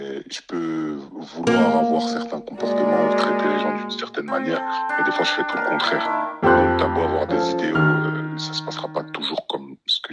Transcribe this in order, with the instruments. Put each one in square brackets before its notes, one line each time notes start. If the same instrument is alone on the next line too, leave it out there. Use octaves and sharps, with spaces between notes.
[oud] A#3
[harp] A#2 F#4 [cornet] G#3 [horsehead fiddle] A#4 D5
[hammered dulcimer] C4
A4
D4
D4
A#3
G4
E4
D#3
[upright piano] F2 G4 A4 C5 C6 F#6
F3 C#4 A4
D#3 F6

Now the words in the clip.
je peux vouloir avoir certains comportements ou traiter les gens d'une certaine manière, mais des fois je fais tout le contraire. Donc t'as beau avoir des idéaux, euh, ça se passera pas toujours comme ce que